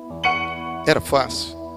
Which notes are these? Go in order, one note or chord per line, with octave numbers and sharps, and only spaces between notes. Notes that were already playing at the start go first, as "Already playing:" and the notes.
F#5 C#6 C#7 D#7 F#7